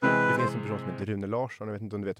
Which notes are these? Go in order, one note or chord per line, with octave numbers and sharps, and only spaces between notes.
C3 E3 G#3 C4 B4
C5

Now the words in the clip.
För det finns en person som heter Rune Larsson, jag vet inte om du vet